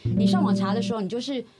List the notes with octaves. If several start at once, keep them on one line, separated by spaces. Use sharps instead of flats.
A#2
F#3
G3